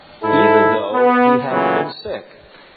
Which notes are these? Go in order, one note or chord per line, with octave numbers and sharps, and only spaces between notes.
G#2 E4 A4
B3
A#2 C#3 E3 F#3 A3 B3